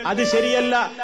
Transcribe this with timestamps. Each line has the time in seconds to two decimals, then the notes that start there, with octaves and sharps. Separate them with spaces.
0.18 D5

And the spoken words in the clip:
അത് ശരിയല്ല.